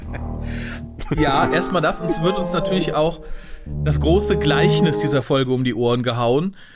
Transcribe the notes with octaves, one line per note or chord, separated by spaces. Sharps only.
D#1
A4
C3
D#6
A3
G#5
C5
F3
G3
D#3
D2
G#3
D#3
D#4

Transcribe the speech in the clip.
Ja, erstmal das. Und es wird uns natürlich auch das große Gleichnis dieser Folge um die Ohren gehauen.